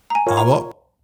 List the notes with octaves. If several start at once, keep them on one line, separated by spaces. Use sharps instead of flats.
A#5
G#5
F4 A#4 C#5
A#5